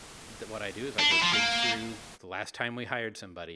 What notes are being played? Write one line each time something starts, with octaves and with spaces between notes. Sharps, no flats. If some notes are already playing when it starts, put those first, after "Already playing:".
D4
E4
F3
A#3